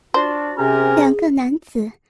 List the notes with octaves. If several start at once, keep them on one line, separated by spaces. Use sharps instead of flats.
D4 F4 F#4 C5
C3 C#4 G#4 A#4 G#5 A#5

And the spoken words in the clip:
两个男子